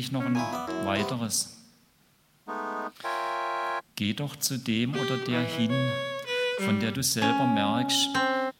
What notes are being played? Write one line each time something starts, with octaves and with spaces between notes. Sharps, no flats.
C#4
A#2 D#3 E4 G#5
B3 D5 E5
F#2 E4
C3 B3
G#3 A3 B3 D#4
F4 A#4 C#5 E5 G5 G#5
G4
E3
C#5
B4
G3
C#4
C4